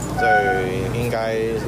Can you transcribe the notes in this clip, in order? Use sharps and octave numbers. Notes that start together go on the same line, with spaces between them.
F#5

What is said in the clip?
所以应该